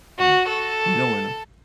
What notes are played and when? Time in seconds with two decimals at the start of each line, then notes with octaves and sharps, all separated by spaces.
0.19 F#4
0.49 A4